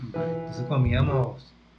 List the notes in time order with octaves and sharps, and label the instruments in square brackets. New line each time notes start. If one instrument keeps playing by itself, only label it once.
[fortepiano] E3 B4
[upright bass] F#2
[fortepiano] G4